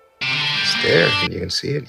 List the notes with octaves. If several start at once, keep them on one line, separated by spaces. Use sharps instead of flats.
C3
D3
G3
A#3
D4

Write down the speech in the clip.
it's there, and you can see it.